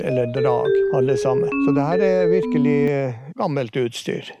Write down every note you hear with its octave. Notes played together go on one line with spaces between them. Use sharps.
D#5
A4
G4
G#4
C#4
A4
A4
B3